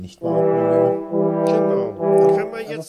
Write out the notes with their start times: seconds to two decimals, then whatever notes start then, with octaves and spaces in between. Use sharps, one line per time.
0.24 E3 G3
1.11 E3 G3
1.99 E3 G3